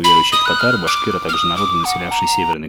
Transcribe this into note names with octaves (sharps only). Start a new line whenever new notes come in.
B5
D#6
F#6
F6
D6
F6
D#6
D6
F#5
A#5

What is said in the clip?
верующих татар, башкир, а также народы, населявшие Северный